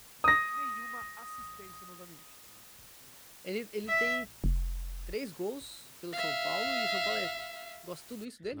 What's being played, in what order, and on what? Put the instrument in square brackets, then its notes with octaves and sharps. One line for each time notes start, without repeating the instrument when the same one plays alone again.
[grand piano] D#6 A#6
[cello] E5
[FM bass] F1
[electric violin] E5 F5